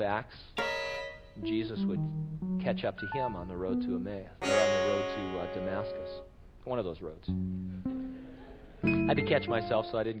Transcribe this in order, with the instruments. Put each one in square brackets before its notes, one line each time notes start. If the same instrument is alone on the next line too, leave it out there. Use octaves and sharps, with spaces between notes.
[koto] A#4 [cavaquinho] C#5 [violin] D#5 B6 [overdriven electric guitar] F5 B5
[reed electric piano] E4
G3
D#3
F#3
F#6
A5
C2
B3
[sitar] F#3 G#3 C#4
[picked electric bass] F#2
C4
[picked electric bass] F#1 F#2 A3 [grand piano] E4 D#7
[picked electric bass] G2 [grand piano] A4 C7
[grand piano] F4